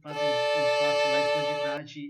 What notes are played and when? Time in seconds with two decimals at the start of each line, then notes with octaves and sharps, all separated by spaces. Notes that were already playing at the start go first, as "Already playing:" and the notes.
0.11 A4 D5